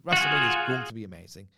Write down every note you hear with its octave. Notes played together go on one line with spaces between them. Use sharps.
F4 F#4 G#4